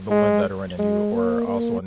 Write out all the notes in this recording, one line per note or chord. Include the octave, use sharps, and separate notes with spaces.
G#3
G#3
A#3
A#3